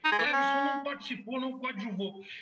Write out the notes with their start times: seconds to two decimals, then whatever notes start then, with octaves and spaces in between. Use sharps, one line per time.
0.05 D#4
0.12 G#3
0.19 E3
0.26 D4
0.33 C#4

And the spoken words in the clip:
Cleverson não participou, não coadjuvou.